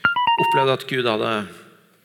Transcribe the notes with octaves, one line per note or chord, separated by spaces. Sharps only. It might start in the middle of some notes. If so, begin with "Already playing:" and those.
F6
B5
A#5
A#5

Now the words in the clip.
opplevde at Gud hadde